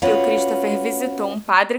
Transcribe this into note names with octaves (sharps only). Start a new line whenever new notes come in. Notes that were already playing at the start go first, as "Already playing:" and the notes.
C#4 F4 F#4 B4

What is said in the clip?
que o Christopher visitou um padre